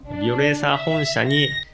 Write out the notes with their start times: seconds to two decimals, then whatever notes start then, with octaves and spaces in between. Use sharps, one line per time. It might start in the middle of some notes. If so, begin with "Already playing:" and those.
0.10 D4
0.71 E5
1.28 A#6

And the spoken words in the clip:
ビオレーサー本社に、